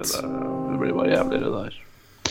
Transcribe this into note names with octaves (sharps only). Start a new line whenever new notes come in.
C3 D#3 C4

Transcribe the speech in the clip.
jævligere, Det, blir bare jævligere der.